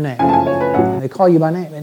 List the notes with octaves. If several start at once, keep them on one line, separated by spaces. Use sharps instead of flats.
F#2 C#3 F3 A3 G#5
A5
G#5
C#5
B4
A1 F#3 F#5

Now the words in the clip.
name and they call you by name.